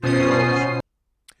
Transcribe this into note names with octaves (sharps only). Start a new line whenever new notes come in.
B2 C#4 F4 C5 D#6 C7